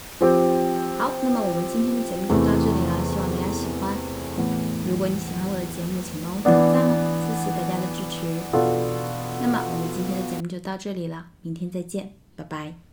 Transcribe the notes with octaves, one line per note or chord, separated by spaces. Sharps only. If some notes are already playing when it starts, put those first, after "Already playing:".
F3 C4 G4
E2 C3 E3 A3 E4
A2 E3 B3
E3 B3 D4
B2 B3 D4 F4 A4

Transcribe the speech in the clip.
好，那么我们今天的节目就到这里了，希望大家喜欢。如果你喜欢我的节目，请帮我点赞哦，谢谢大家的支持。那么我们今天的节目就到这里了，明天再见，拜拜。